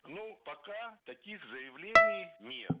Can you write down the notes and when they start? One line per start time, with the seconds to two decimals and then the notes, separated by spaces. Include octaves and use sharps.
1.95 E5